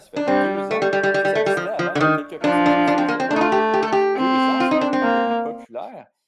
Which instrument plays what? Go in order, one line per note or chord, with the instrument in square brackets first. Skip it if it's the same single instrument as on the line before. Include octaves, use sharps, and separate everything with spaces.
[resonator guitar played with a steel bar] D4
[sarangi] G3 [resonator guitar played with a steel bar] C4
[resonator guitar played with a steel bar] A3
G3
G3
G3
G3
G3
A3
G3
F3
F3
D3
D#3
[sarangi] F3 [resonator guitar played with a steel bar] D4
[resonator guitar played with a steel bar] D4
D4
C4
A#3
C4
[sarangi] A3 [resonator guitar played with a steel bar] D4
[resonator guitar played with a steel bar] D#4
F4
G4
G4
A4
G4
[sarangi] C4
[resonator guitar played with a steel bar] F4
D#4
D4
C4
[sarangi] A#3